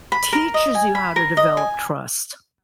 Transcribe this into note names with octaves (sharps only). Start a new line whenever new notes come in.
B5
A#4
D#5
G#5
B5
A#4
D#5
G#5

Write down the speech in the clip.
teaches you how to develop trust.